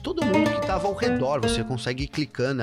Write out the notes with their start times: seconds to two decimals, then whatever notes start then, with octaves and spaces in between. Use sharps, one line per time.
0.22 D4
0.34 D#4
0.46 D4
0.62 D4
1.03 B3
1.43 A#3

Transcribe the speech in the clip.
todo mundo que tava ao redor. Você consegue ir clicando